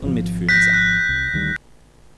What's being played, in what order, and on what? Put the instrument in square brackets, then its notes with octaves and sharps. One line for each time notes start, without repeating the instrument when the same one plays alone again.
[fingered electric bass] G#1 F3
[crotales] F#6 G6 A#6 [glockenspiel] B6
[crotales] F#6
[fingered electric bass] C2
D2 D#3 G3